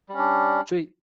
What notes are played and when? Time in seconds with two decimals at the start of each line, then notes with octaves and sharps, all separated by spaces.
0.09 G3
0.14 C#4
0.18 D4